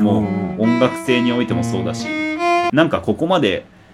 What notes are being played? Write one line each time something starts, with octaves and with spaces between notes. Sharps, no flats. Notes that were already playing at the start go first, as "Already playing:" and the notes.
F#3
E4
E4
A#2
D#4
F4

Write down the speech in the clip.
もうお音楽性においてもそうだしなんかここまで